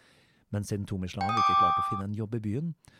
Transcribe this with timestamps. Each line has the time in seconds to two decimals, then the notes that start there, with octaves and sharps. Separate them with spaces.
1.21 G5
1.29 D#6
1.37 D6